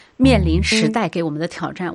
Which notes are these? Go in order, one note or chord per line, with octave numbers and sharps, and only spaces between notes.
D#2
A3